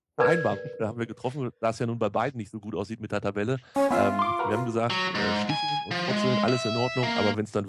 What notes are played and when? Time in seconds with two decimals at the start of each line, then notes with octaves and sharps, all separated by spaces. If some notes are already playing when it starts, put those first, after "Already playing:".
0.19 A#4 B4 D5
3.76 C#4 C#5
3.90 B3 C#4 F4 E5
4.19 C6 D6
4.39 F#4 A#4 B4
4.52 F4
4.90 F#3
5.15 G#2
5.50 G#5
5.91 F3
6.09 G#3
6.49 E5
7.03 A#3